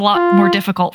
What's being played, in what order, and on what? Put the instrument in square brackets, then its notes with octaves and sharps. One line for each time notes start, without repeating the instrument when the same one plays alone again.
[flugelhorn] F4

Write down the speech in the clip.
lot more difficult